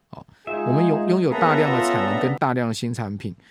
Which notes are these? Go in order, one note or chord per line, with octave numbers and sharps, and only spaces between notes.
G#3 D#4 F4 G#4 E5
A#3 B3 C#4 G#4 A4 B4 E5 A#5
B3 C#4 F4
G2